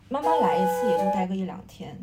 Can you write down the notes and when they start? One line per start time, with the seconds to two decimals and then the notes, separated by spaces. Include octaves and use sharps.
0.23 B4 G#5
0.36 A5
0.49 G#5
0.98 D5